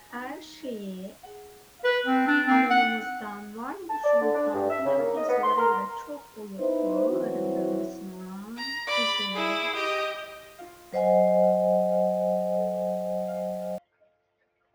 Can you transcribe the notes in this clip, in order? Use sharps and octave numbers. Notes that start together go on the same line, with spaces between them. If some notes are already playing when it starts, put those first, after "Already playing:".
B4
C4
D4
C4
F#5
A5
D5
D3
D4
G2
E5
C#3
A#3
D#5
B3
C6
A#4
B3 D#4 E4 B4 C5
E3 F#3 C4 E4 F#4
A#5
D5 B5
E4 G#4
G4 D#5
F#3 C5 D#5 F#5 G#5